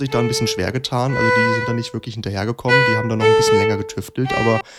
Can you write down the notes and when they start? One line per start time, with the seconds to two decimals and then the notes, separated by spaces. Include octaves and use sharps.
0.08 A4
1.12 B4
2.69 B4
3.21 A4
4.26 G4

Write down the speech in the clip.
sich da ein bisschen schwer getan, also die sind da nicht wirklich hinterhergekommen, die haben da noch ein bisschen länger getüftelt, aber